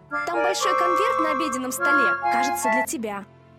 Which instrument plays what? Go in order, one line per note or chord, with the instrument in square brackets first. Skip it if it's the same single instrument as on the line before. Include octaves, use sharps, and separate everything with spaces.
[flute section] D4 F5 F6 G#6
A#4 D5 G#5
C5 C#6 D6 E6
F4 C#5 C#6 F6
F4 F5 G#5
E5 A5 C#6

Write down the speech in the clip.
«Там большой конверт на обеденном столе, кажется, для тебя!»